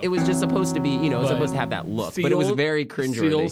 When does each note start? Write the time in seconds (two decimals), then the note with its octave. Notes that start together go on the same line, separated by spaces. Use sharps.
0.17 F#2 E3 F#3 C4